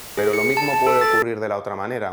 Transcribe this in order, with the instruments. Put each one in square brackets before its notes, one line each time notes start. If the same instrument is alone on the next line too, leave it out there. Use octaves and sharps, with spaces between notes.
[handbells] G#4
C#7
A5
A4
A6